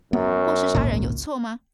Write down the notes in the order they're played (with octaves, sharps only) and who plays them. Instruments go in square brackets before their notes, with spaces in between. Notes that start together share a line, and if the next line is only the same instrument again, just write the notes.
[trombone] F#2 [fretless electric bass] B3
[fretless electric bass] G#1 C#2 A#2